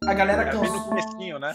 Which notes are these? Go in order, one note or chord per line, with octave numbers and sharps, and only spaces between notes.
D#2 F6
D#2
A3
A3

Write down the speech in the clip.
A galera cansou. Né?